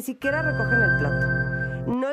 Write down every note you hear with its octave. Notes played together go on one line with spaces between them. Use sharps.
A#1 C3 G6